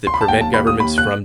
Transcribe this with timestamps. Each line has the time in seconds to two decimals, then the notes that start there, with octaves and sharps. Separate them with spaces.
0.07 C6
0.14 B5
0.21 A5
0.28 D#2 G5
0.41 A5
0.53 D#2 B5
0.67 D#6
0.79 D#2 B5
0.98 F#6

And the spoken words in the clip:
that prevent governments from